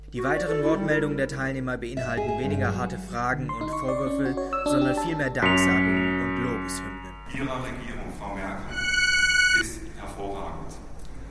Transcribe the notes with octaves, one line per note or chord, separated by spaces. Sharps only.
F#4
D5
A4
E4
G3
A#4
E5
G#4
G#4
G2
F#3
D3
C6
D#4
C#6
D5
C#4
F#4
C#5
E6
D4
G4
A5
F#2 B6 C#7 F7
F7
F#6 C#7